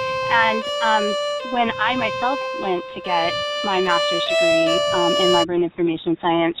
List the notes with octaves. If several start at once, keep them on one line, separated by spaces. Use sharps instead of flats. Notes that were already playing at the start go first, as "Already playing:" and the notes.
Already playing: C5
D5
C5
D5
D5
E5
D5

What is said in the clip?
And um, when I myself went to get my master's degree um, in library and information science